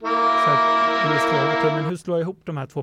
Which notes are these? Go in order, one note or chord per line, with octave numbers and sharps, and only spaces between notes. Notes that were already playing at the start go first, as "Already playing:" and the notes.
A#3 E4 A#4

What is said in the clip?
Så att då blir frågan, okej, okay, men hur slår jag ihop de här två